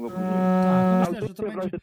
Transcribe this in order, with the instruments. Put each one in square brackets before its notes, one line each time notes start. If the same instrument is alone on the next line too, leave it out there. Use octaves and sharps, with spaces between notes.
[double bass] F#3